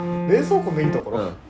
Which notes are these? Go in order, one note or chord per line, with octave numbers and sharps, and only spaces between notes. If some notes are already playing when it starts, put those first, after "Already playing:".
Already playing: F3
F3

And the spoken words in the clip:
冷蔵庫のいいところ、